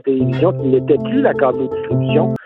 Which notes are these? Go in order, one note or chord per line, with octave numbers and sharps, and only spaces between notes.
C3
C4
A4
C4
A3
A4
A4
A4
A4
C3
A3